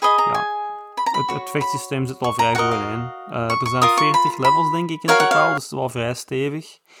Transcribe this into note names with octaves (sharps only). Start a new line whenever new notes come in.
G#4 D#5 B5
A#5
G#5
B5
A#5
B5
F#4 C#5
B5
C#6
A#5
F#4 A#4 D#5 F#5
F5
C#6
C#6
F4 A#4 D#6
C#6
B5
B5
F#4 A#4 C#5 F5
F#5
F5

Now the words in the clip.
ja, het, het vechtsysteem zit wel vrij goed in. Eh, er zijn 40 levels, denk ik, in totaal. Dus het is wel vrij stevig.